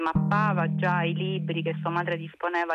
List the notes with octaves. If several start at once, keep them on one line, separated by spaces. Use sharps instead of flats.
D#3 G3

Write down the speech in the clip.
mappava già i libri che sua madre disponeva